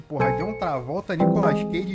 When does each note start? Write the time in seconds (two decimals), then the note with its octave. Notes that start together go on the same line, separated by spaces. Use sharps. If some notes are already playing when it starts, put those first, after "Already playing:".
0.19 B1 A4 C5 G#5 C#7
0.40 C#7
1.20 E3 F3 G3 C4
1.43 G#3 G#4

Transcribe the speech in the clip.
porra. John Travolta, Nicolas Cage